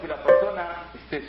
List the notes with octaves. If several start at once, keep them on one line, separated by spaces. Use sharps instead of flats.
C5 D5